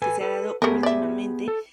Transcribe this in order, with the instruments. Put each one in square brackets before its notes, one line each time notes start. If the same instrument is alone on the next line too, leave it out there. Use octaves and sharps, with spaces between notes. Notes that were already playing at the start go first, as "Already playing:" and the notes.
[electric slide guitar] A4 B4 G#5
A4 B4
[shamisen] A3 A#4 [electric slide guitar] B3 G4 G#4
[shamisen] D5 E5
[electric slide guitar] A4